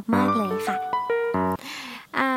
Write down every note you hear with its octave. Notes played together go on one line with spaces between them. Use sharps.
G2
D6
A4
F#5
B5
A#4
F#2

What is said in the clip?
มาก ๆเลยค่ะอ